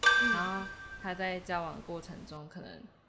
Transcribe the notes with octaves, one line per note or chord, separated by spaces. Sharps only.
D6 G6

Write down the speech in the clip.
然后他在交往过程中可能